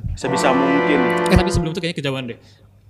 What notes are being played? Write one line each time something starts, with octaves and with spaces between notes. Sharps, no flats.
F3 F#3 A3 D4 B4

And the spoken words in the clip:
Sebisa mungkin. Eh tapi sebelum itu kayaknya kejauhan deh.